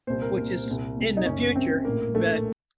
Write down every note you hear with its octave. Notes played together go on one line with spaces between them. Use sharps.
C2 A#2 C5
A#4
C2 A#2
A#2
C2
C2 A#2
D#4
F#1 F#2 C#3 C#4
F#1 F#2 C#3 C4
A#1 A2 A#3
A#1 A2 A3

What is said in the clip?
which is in the future. But